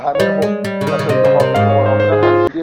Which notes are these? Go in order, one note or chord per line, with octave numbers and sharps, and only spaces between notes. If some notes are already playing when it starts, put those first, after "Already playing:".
C#5
G3 D#5
G#3
G3
C#3
D#3
C#3
C3 D#5
C#3 C5
C3 A#4
G#2 F5
C#5
C5
C5
G#4
F4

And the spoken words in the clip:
همه کسایی که حافظ قرآن بودن همینجوری